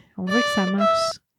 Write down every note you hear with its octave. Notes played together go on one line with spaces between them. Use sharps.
D5
E5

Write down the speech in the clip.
on veut que ça marche.